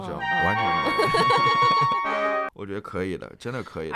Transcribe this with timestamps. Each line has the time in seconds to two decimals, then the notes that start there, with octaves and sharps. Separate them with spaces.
0.19 G5 A#5
0.56 A#3 C#4 F4 A#5 C#6
1.30 A#3 C#4 F4
2.04 G#3 C#4 G4 D#5 G5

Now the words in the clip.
嗯这种嗯完全没有。我觉得可以的，真的可以的。